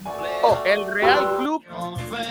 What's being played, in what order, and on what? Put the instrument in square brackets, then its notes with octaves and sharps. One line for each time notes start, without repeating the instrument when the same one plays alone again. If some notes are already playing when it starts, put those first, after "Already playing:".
[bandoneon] A3 F#4 D5 [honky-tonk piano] G#5
[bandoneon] G3 B4 [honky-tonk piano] G4 C6 E6